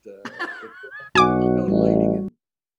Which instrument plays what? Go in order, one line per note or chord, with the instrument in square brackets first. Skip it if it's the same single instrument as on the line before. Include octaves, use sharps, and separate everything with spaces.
[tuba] B1 [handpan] F#4 F#5 [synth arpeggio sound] G#5 D6
[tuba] A1 [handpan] G3